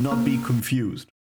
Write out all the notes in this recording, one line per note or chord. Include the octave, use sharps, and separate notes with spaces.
A#3